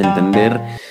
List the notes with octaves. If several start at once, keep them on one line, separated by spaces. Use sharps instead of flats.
G3
A#2